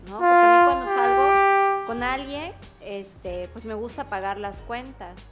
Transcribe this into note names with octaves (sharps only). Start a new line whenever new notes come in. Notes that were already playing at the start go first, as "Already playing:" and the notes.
F4
G4